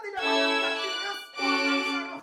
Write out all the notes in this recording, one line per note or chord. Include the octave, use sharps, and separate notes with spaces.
C#4 E4 A4 E6 G#6
D6 F#6
C#4 F#4 A4 D6 F#6